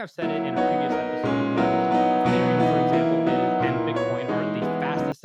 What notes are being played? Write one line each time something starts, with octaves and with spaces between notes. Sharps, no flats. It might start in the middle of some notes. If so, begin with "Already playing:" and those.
F#3 A#3 E4
F#3 B3 D#4 F#4 C#5
B3 D#4 A#4 D#5
A#2 G#3 C#4
F#3 B3 E4 A#4
F#3 B3 D#4
B2 F#3 B3 F#4
E3 B3 D#4
E3 A#3 E4
F#3 B3 D#4
A#2 A#3 E4
B3 F#4 C#5
E3 G#3 D#4
E3 G#3 B3 E4
C#3 F#3 B3 D#4